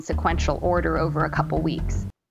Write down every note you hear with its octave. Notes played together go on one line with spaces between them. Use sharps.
D#2
D1
E4
G2
B1
D3
D4
D#3
E3
F1
G2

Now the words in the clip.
sequential order over a couple weeks.